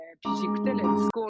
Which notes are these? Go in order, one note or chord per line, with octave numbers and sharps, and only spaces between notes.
G#3 A#5 D6
G#3
G2
G#3 A#5 D6